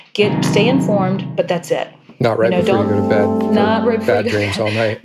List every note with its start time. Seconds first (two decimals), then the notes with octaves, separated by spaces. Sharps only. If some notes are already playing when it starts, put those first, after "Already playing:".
0.22 C3 D#3 F#3 G#3 A#3
2.44 G2 G3 A3 C4 A4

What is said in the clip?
Get stay informed, but that's it. Not right you know, before you go to bed. Not right before bad dreams all night.